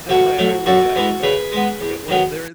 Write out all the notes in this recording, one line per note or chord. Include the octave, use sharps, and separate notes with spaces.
B2 F#4 A4
F#3 A3
F#2 F#4 A4
E3 G#3 B3
C#3 G#4 B4
G#3 B3
E2
D#3 F#3 B3